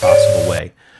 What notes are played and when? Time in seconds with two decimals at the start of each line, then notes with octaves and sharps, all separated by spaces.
0.02 C#5
0.08 G#2 D5